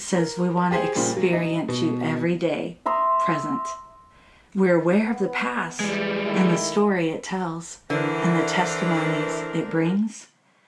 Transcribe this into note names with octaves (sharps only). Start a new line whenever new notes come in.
A#4
G4 G#4 C5 G#5
A#2 C#3 F3 G3 A#3
F#3
D#4
B2
E5 A#5 C6 D#6
B3
E3 G3 G#3
D#3 A3 E4
D3 E3 D4 A#4 C5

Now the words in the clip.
says we want to experience you every day, present. We're aware of the past and the story it tells and the testimonies it brings.